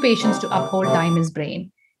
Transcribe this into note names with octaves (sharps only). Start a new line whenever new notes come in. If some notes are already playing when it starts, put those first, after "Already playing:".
Already playing: D6
D3 G3 C4 D#4
C3 D#3 A3
C3 D#3 A3 D6